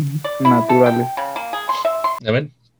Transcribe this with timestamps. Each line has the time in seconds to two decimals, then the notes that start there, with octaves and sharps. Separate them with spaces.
0.24 D5
0.45 E4
0.69 A4
0.86 G5
1.17 C#3
1.36 A#3
1.53 G#4
1.69 C6
1.85 E5
2.04 C6